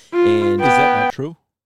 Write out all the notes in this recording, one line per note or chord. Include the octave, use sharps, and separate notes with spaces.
F4
B3 G5